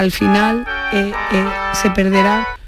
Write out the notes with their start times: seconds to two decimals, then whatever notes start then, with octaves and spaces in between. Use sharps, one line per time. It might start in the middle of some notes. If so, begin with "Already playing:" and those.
0.20 A3 D4 G#4 G#5
0.67 C#4 F#4 A4 G5
1.12 G3 G#3 B3 A4 A#5 D6
1.44 G3 A4
2.13 A4 B4 C#5 F#5 B5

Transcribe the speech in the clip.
al final eh, eh, se perderá